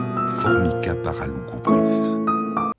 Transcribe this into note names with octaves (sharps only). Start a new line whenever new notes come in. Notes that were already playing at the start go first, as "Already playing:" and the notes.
Already playing: B2 G3 D#6
E6
E6
A#2 F3 A#3 F6
E3 A3 C#4 C#6
D#6
D6